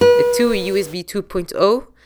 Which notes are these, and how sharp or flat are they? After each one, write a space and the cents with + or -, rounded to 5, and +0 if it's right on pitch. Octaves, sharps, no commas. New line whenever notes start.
B4 -35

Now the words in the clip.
uh, 2 USB 2.0,